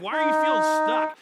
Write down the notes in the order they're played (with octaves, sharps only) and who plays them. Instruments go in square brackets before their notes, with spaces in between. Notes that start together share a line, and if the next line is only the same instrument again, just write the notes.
[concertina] D#4